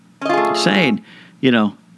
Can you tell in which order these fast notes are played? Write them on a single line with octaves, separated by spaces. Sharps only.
C#4 D#5 F4 G#4 A3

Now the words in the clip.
Saying, you know,